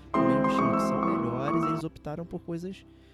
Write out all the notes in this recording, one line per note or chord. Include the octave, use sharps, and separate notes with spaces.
E3 G#3 C4 E4 C6
C6
E3 G#3 C4 E4 C#6
E6
E3 A#3 E4 C#6
E3 A#3 E4 C#6
E6